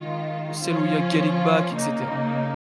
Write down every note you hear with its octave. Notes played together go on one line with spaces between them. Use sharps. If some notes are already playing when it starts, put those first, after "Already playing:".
Already playing: D#3 G#3 F4
F3 C#4 F4
C#3 A#3 D#4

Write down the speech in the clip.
Celle où il y a Get It Back, etc.